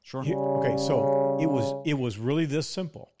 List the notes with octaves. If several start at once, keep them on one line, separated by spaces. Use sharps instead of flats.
C#3 G3